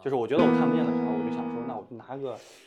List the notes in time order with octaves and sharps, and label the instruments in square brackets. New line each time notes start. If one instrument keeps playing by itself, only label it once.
[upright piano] E3 A#3 B3